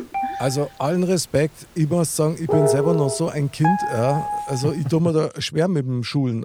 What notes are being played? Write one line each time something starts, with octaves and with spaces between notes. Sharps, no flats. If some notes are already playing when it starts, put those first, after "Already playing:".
G5
G4 G#4 A#4 E5
G#5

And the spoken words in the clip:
Also allen Respekt, ich muss sagen, ich bin selber noch so ein Kind. Ja. Also ich tue mir da schwer mit dem Schulen.